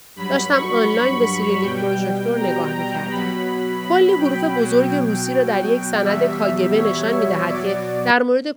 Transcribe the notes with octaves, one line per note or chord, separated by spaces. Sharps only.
G2 F#3 B5
C#6
B5
B2 G3 G5
A#5
A#5
B2 F#3 B5
B5
G5
B2 F#3
E2 B2 G3 E5
C#5
B2 F#3 D5